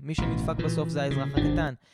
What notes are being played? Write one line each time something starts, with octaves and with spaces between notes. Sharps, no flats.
A1 B2
A#2 E3
C#3
G#1 C3 D4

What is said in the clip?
מי שנדפק בסוף זה האזרח הקטן.